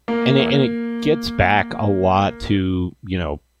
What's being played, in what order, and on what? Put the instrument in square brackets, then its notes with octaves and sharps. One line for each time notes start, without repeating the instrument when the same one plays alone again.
[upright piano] A#3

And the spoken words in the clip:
and it, and it gets back a lot to you know